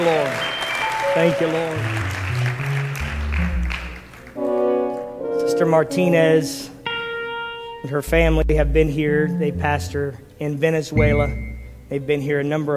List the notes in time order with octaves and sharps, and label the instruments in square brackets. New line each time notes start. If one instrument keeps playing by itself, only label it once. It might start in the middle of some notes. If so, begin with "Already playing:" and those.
[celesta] E5
G7
D7
A5
C#5
E5
[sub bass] A2
F#2
B2
C#3
D2
F3
B1
[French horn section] B3 C#4 F#4 B4 D5
F2 C4 D4 F4 A#4 C5
D3 C#4
[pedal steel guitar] A#4
[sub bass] A1
F3
F2
[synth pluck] B1 A2 C7 C#7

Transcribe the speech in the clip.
Lord. Thank you, Lord. Sister Martinez and her family have been here. They pastor in Venezuela. They've been here a number